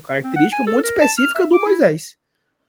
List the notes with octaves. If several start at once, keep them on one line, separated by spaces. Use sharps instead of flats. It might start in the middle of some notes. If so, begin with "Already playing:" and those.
C4
F#5
G#5
A4
A#4
A5
F6
E5
D6
E4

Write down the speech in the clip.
característica muito específica do Moisés.